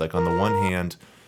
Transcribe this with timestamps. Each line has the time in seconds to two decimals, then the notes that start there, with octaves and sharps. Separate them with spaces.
0.14 A#4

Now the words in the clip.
Like on the one hand,